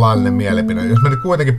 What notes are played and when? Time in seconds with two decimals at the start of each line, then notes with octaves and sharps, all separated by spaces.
0.15 B3
0.50 A3
0.81 A#3
0.96 E6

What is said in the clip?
laillinen mielipide? Jos me nyt kuitenkin